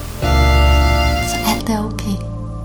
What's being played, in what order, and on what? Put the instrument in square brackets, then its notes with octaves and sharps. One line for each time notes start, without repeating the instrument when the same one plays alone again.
[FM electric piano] C#2 [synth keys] A#2 [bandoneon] D4 E5 F#6 [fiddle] F5